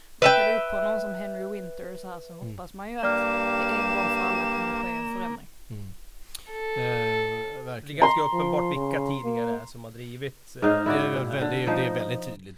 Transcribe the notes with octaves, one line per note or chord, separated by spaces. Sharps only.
B4 E5 G5
G2 A#3 G4 D5 F5 F6 E7
A4
A#5 C6
F3
C#3
A#3
G#2 D#4 F5
E4 F#4 D5
D3
F3 D#4 C5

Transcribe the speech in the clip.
backade upp honom som Henry Winter och så här så mm. hoppas man ju att det en gång för alla kommer ske en förändring. Mm. Eh, det är ganska uppenbart vilka tidningar det är som har drivit eh, det, är väldigt, det är väldigt tydligt.